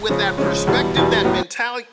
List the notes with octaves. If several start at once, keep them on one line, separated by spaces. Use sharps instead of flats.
C#3 F3 G#3 C#4
C#3 F3 G#3 C#4
E2 B2 G3
E2 B2 G3
A2 F#3 B3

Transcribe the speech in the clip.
with that perspective, that mentality,